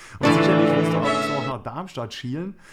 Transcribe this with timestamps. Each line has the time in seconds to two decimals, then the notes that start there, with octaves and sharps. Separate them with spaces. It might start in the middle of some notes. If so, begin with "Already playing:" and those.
0.23 A2 D3 E3 A3 E4 F4 D5
1.03 B3 C#4 G#4 E5